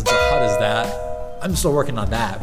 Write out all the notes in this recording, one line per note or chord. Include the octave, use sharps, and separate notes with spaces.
B4 D#5 F5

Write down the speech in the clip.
And so, how does that? I'm still working on that.